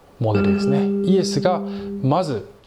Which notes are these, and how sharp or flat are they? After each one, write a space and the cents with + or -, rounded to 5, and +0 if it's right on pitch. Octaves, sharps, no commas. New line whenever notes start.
G3 +35 G4 +25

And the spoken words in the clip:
モデルですね。イエスがまず